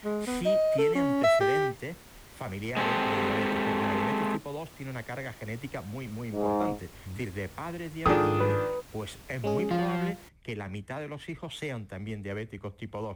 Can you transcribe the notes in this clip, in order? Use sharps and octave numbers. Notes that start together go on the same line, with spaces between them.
G#3
B3
D#5
A4
C#4
E5
G4
G#3 C4 G4 A4
G#2
G#2 D#3 F3 D4 G#4 A4 D#6
B4
G#3 C#4 G#4
F3 F4